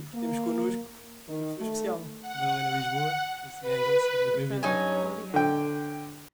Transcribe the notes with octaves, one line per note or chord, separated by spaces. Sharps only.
A#3
D#3
A3
F#5
B4
G2 F#3 C#4 D#4 C#5 G#5
D3 G5